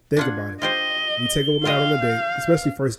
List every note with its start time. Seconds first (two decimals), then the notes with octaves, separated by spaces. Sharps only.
0.17 D4 F4 F#5 G#6
0.62 F4 G4 C5 D#5 G7
1.65 F4 G4 D#5 F5
2.01 G6